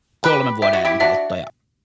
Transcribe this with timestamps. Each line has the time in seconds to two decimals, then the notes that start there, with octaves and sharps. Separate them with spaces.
0.24 G4 B4 F#6
0.62 G4 E5
0.73 F#4
0.85 E4 G4
1.00 D4 F#4 E5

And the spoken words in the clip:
kolmen vuoden ajan telttoja